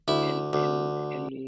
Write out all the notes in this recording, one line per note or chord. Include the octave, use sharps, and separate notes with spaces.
D2 E4
D2